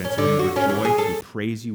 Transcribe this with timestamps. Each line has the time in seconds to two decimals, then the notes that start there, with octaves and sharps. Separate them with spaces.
0.04 C#4
0.18 D3
0.39 F#4
0.56 C#4
0.69 E3
0.85 G#4
0.98 A4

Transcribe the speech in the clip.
And so we rejoice. We praise you.